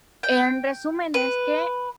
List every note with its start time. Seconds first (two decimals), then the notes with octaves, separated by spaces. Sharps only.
0.23 G5
1.14 B4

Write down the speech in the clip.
en resumen es que